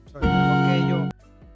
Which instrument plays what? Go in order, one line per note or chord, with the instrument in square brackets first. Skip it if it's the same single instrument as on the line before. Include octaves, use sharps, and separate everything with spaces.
[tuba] C#3 [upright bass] F#3 D4 [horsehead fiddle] F4 F#5 [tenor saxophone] A#4